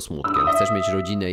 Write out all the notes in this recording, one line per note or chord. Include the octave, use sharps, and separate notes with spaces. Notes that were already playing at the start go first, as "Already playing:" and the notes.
E6
D#6
E5